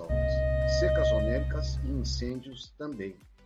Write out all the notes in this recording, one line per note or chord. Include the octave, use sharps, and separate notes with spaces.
C2 A#2 D#5